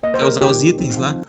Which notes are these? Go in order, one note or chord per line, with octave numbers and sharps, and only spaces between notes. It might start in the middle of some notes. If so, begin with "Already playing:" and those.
A#3 D#5
C5
G3 A#4
D#3 G4
D#3
C4
F3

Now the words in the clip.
Pra usar os itens lá.